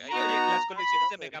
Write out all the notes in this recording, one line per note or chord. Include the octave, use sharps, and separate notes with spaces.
B3 D#4 F#4 A#5
B5